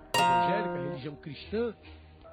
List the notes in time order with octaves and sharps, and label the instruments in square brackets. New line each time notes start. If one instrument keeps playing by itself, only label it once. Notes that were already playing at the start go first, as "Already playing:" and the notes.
[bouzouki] F3 A#5